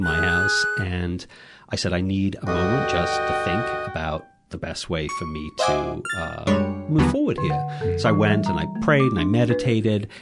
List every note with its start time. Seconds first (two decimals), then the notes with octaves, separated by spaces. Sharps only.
0.03 G#4 F#6
2.47 D2 G2 F#4 D#5 G5
5.09 C#6
5.59 C5 D#5 E5 F#5 G#5 D6
6.05 F6 A6
6.47 F#2 G3 G#3 D4 C#5
6.98 D#2 D3 E3 F#3 G3 B3
7.38 D3
7.50 F#5
7.81 A4
8.06 E3
8.30 G3
8.46 A#5
8.75 A3
9.00 D6
9.18 D4
9.50 B4